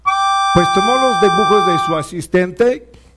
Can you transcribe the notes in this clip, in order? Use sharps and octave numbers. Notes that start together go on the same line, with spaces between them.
G5 D6